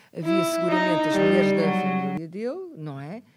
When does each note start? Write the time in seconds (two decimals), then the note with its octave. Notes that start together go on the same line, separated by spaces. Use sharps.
0.24 E4
0.68 D#4
1.13 G3
1.57 F#3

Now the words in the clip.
havia seguramente as mulheres da família dele, não é?